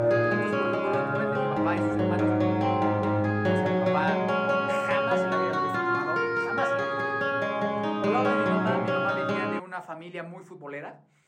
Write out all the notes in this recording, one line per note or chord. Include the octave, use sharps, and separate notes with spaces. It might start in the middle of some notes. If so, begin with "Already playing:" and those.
Already playing: A#2 D#4
G#4
G#3
C#4
G#3
C#3
C#3
C4
G#2
G#2
F#3
G#2
F#3
C4
G#2
G#2
G#4
F#3
F#3
F#3
G#3
C#4
C#4
C#4
C#4
F#3
F#4
F#4
F4
F4
A#4
A#4
C#4
G#4
G#4
C#4
G#3
G#3
D#4
G#3
C#4
F#3
C3
C#4
D#4
G#3